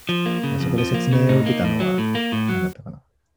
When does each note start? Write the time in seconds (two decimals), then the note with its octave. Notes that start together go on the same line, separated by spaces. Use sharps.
0.09 F3
0.26 A#3
0.44 C#3
0.60 F2
0.78 F3
0.94 A#3
1.13 C#3
1.29 A2 D#4
1.46 A#3
1.64 A2
1.80 F#3
1.98 A2
2.15 A#3
2.32 A2
2.49 F#3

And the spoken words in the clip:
なんかそこで説明を受けたのは、何だったかな。